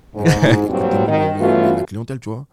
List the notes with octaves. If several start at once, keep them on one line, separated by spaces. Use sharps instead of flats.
G#2
G2 A#2 F#3 G3 C4 F#4
D#3
E3 A3 B3 C#4 F4 F#4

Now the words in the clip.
Écouter, écouter même le- le- la clientèle, tu vois.